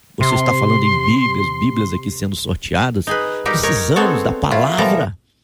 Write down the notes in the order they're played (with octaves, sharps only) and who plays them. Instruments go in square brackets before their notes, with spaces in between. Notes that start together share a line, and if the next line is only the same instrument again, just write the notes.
[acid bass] C3 [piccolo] C6
[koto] D#4 G#4 B4
G3 D#4 G4 A#4
D#4 A#4 C#5
G#3 B3 C4 A4 C#5
F#3 E4 F4
B2 E3 F3 A4 A#4 A#5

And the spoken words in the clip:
Você está falando em Bíblias, Bíblias aqui sendo sorteadas. Precisamos da palavra,